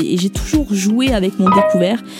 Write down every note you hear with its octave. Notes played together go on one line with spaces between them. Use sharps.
D#6
B5
D#5